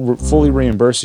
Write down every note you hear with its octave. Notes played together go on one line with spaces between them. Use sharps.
C2